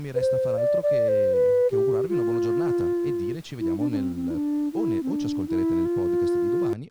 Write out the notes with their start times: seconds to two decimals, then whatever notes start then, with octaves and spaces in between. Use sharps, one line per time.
0.15 B4
0.21 C5
0.58 D5
0.83 D5
1.08 C5
1.33 B4
1.71 G4
2.09 F4
3.60 E4
3.78 D4
3.91 D4
3.97 C4
4.16 C4
4.30 E4
4.35 D4
4.73 E4
5.03 C4
5.11 D4
5.48 E4
5.85 F4